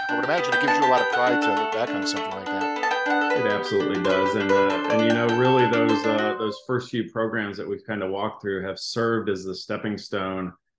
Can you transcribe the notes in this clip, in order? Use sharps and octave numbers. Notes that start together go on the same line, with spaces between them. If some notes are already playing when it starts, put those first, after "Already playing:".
Already playing: G5
D4
G4
B3
B3 G5
D4 A5
G4 A5
B3 G5
A3 F#5
D4
A4
A3
A3
D4
A4
A3
B3
D4
A4
B3
A5
B3 G5
D4 F#5
A4
B4
B3
G4
G4
D4
D4
C5
G4 B4
G4
D4
B4
D4
A4 C5
A4
D5
D4
D4 G5
A4 G5
A4
D4
D4
A4 C5
D4
F#4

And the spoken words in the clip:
I would imagine, it gives you a lot of pride to look back on something like that. It absolutely does, and uh, and you know, really, those uh, those first few programs that we've kind of walked through have served as the stepping stone